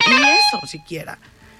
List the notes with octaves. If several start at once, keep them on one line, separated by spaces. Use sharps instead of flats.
A#4
D#5
C5
D5
G#5